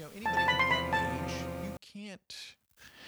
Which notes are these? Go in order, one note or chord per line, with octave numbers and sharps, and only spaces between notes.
E2 C3 F3 A5
A5
B5
C6
B5
A5